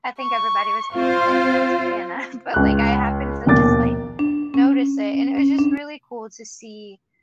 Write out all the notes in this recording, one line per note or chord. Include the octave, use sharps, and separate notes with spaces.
C#6
C4 F4 C5 F5
C#2 F#6
A#1 D#2 B2 A#3 D6 A6
D4
C#4
C#4
C#4
D4